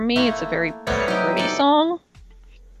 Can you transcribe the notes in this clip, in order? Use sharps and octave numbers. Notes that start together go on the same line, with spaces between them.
A3 A#3 E4
C3 G3 A3 B3 C#5
F#3 D#4 E4 G4
A4 D5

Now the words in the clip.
me. It's a very pretty song,